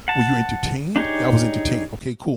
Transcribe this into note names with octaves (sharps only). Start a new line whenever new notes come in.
F#5 A5
D4 D#4 G4 G#4 C#5